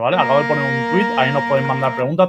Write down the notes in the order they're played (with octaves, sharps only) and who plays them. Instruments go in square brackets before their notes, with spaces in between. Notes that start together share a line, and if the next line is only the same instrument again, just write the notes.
[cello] A#3 A#4